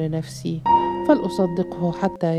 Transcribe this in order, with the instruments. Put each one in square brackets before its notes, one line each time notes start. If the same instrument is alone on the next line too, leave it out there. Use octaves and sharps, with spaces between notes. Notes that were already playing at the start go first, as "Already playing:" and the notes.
Already playing: [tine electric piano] C3 E3 G3
[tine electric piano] G3 C4 F4 [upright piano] A#5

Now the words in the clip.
لنفسي فلأصدقه حتى